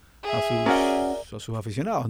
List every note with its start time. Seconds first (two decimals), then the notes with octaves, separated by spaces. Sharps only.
0.23 G#4 E5
0.66 C#4 F#4 A#4 D5 F#5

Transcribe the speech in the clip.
a sus, a sus aficionados.